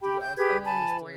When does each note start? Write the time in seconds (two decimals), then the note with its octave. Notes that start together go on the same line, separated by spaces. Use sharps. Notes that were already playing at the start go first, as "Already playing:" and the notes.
0.01 G4 G5 B5
0.21 G5 G6
0.36 G4 G#4 B4 G#6
0.64 G#5 A5 B5